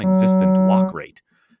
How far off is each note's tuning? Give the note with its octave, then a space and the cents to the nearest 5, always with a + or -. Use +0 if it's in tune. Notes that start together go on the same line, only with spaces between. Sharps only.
F#3 +25